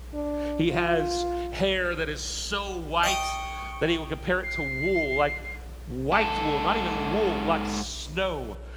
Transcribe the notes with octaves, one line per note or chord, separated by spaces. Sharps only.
D4
F4
D#5 G5 C#6 D#6
C7
G#2 A4